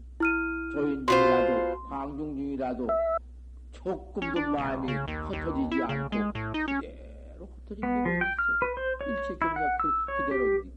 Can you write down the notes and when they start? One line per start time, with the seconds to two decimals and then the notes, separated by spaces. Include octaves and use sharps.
0.20 E4 F6 D#7
1.08 B2 F4 C5 C6
2.89 E5
4.22 C#4
4.36 D4
4.58 E1
4.88 C#3
5.08 D#2
5.33 D#2
5.71 E4
5.89 C#3
6.12 G#3
6.35 A2
6.54 D#4
6.68 C#4
7.83 B3
8.05 F3
8.21 G5
8.39 F6
8.62 B4
8.77 C5
9.01 C#5
9.42 E4
9.56 F#5
9.80 E6
10.08 C#5
10.31 G4